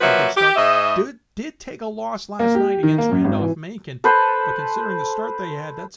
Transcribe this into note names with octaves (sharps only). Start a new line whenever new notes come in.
F3 F#3 A#3 F#4 B4 E5
G4
G#2 D#5 E5
A#3
G4
D#3
A#3
F#2
G#1
E3
A4 B4 C5